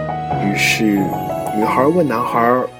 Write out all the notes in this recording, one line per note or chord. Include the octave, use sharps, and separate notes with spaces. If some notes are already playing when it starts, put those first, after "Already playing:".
Already playing: D#2 D#3 D#5
F#5
C#2 C#3 E3 F#5
G#1 F#2 C#3 E3 G#5
F#5
E5
F#5
G#1 F#2 E3 A5
E3 G#5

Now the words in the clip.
于是，女孩问男孩